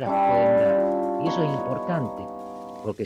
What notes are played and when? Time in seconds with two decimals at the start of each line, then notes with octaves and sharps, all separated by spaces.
0.06 G3 C#4 D4 E4
0.69 F4
1.26 B3 D#4 C#5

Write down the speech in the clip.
las pueden dar. Y eso es importante, porque